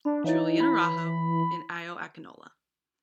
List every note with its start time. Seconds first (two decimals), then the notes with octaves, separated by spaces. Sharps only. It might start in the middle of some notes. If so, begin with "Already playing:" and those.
0.05 D4 B5
0.24 E3 D#4 E4 C#5 F5
0.60 E4 A#5 B5